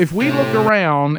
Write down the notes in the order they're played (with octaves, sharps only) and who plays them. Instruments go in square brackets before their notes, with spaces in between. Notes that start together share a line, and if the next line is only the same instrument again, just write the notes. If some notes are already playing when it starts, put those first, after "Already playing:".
[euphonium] A2 [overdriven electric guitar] C3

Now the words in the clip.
if we look around